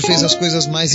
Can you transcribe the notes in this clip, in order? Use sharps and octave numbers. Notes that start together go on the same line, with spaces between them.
G#4
E4
C#4
D#5
F4